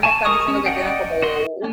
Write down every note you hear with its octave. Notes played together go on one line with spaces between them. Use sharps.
G#5 A5 C#6
G#4 A#4 D#5 C#6 D#6
C#4
D5 D#5 F#5 G5
F#4 D#5 C6